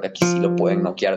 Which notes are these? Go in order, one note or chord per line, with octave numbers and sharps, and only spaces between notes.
F3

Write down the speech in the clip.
que aquí sí lo pueden noquear